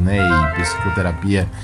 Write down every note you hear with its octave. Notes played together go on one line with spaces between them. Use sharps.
F5
C5
E5
A4
A#4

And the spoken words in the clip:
né, e, psicoterapia,